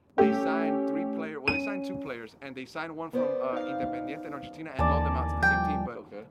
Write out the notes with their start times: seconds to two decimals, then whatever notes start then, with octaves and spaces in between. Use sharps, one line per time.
0.18 A3 C#4 G4
1.48 C#4 D#7
3.13 B3 C5 D5
3.53 D#4 F5
4.79 D#2 D3 E3 A#3 D#4 D5 G#5 A5
5.43 F3 G3 G5